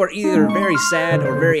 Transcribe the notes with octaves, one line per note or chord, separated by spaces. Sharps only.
D#4
G#3
C#6
C6
F6
C5
D3
C5
C#3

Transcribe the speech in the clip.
are either very sad or very